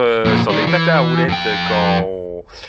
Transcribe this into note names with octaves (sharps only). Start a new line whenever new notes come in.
F2 A#2
D#3 G3
E3
F2 G5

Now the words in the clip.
euh, sur des patins à roulettes quand on,